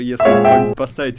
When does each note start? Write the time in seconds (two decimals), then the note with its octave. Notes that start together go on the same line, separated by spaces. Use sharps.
0.20 E5
0.25 A#2 G#3 C4 C#5 F5
0.45 E5 G5